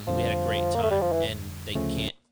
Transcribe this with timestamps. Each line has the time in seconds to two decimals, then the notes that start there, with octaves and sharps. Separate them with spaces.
0.07 F2 D3 F3 G3
0.75 A#3
0.83 A3
0.91 G3
1.01 F3
1.13 E3
1.75 D2 C#3 F3 A3 C#4